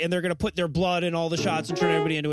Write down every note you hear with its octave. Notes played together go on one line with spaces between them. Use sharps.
A#2 D3 A3
F4 F#4 C#5
F#4 G#4 E5
A4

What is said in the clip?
And they're going to put their blood in all the shots and turn everybody into